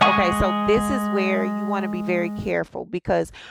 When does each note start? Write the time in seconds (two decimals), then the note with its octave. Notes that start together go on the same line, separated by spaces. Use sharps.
0.01 G#3 G#4 F#5 G#5 C#6